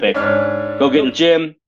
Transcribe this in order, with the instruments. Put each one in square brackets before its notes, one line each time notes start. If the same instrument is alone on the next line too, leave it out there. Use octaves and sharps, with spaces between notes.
[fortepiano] G#2 C#4 D4 C#5 F6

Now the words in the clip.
pick. Go get in the gym.